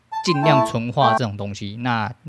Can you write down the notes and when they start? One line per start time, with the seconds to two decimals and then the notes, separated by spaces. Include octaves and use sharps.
0.12 A5
0.27 C6
0.34 G5
0.42 A3 E4 A5
1.01 A3 G5